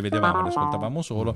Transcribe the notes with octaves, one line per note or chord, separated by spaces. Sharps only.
D#4
F3
F#3
F4
D3